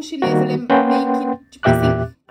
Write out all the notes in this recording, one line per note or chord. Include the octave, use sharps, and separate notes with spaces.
D#3 G3 A#3 F#4
A#3 C#4 B4 F#5 G5 C6
E2 A#2 G4 E5 D6 F#6